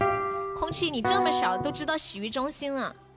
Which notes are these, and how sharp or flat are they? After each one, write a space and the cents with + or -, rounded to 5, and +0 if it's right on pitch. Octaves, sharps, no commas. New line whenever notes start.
G4 +0 F5 -25
B3 +0 F#4 +0